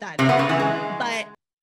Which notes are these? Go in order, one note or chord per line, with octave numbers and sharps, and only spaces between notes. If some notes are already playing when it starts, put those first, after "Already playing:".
C3
B3
C#3
E3
G#3